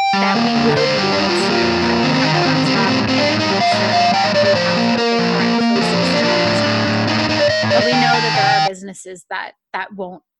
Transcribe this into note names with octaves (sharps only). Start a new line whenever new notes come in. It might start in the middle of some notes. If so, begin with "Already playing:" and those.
Already playing: G5
G3
A#3
D3
D3 C5
G3 G4
D4
G3 D#4
F4
A#3 G4
F4
F2
A#3
D#3 C4
C4
D#3 D#4
F4
D#3 C4
C4
G3 C4
A#3
A2 C4
A2 C4
D4
A2 D#4
D#4
G3 G4
F5
A2 D#5
G3 F5
A2 G5
D#5
A2 D5
D5
F3 C5
A#3
A#3 A#4
F3
A#3
A#3
G4
F3 A4
D4
A#3 C4
D4
F3 D4
A2
A2
A2
A2 D#4
D#4
A2 D#4
D5
A2 D#5
A3 D5
D#5
D#3 G5
D#3 A5
C3 G5